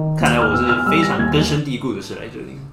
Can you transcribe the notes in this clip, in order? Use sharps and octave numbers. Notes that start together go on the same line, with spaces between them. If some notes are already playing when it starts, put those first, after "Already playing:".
Already playing: D#3
D#2
F6
B3 E6
F6
G3 E6
A#6
D#2 G#6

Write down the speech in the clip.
看来我是非常根深蒂固的史莱哲林。